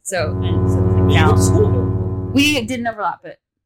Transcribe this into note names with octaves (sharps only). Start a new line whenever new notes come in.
A1 F#2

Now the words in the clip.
So and so there's like you Fallon. went to school there. we didn't overlap, but